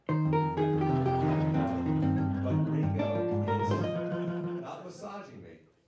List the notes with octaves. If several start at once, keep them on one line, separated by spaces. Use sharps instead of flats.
D#3 C5
F2
A#4
F2
D#3 G#4
F2
G4
C3
F2 G4
D#3
D#4
F2
F2 C4
F2
D#3
G2 C4
G2
G2
D#3
D#3
G2
G#2 D4
F3
G#2
G#2 A#4
G#2 A#4
C5
F3 D#5
F3
F3
F3
F3